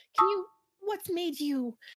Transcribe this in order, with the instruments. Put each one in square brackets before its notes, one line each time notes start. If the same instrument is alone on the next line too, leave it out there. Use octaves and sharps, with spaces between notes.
[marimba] A5 C#6 D#6 E6